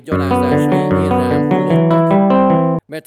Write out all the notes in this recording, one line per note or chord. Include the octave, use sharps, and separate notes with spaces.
F#2
B3
D3
F#3
F#2
B3
D3
F#3
E3
E4
G3
C4
E3